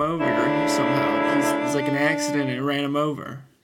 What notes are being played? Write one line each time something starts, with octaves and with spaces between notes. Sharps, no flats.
D2 C#3 D4 E4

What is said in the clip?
over somehow. He's, it's like an accident and it ran him over.